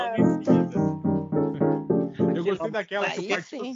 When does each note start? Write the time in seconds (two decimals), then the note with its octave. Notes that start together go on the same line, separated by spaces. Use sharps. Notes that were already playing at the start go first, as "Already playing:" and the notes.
0.17 C3 F3 A3 C4 D#4
0.47 C3 F3 A3 C4 D#4
0.75 F#2 D#3 G3
1.04 F#2 D#3 G3
1.32 D#3 G#3 C#4 F4 A4
1.60 D#3 G#3 C#4 F4 A4
1.90 C#3 F3 A3 D4 G4
2.19 C#3 F3 A3 D4 G4